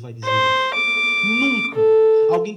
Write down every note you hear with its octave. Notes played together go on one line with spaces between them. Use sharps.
C5
D6
A4